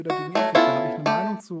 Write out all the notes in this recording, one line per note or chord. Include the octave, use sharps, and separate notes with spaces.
F#4
F#3 G#3 A3
B3 C#4 E4 F4 A4
A3 G4